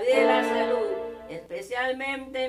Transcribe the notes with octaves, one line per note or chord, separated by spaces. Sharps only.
A#3 D4 A4 C5 E5